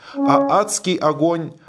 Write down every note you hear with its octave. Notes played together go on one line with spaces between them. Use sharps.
C#4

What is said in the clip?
А адский огонь